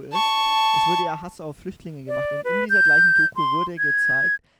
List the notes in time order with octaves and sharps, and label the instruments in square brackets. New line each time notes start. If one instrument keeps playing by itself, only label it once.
[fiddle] A5 C#6
[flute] D5
B4
G6
C6
G#6